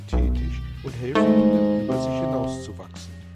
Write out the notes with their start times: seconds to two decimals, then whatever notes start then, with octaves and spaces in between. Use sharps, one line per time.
0.13 B1
1.15 G#2 A3
1.88 C3